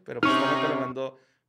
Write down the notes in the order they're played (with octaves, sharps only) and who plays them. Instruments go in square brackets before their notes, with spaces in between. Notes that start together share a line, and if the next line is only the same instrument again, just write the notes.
[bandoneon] C3 [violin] C4 C#4 [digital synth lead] D#4 [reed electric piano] C#6 F6